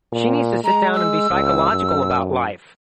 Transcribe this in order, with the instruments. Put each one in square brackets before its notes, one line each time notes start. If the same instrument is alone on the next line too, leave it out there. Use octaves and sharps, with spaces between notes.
[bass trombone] A#2
[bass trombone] G#3 [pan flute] A#5
[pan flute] E6
[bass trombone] C#2
F#2